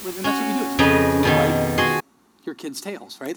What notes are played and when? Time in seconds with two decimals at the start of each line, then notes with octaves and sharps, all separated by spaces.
0.24 C#4 F#4
0.79 F2 C#3 B4 D#5 A#5
1.23 F2 B2 D#3
1.78 F#4 G#4 A5 C6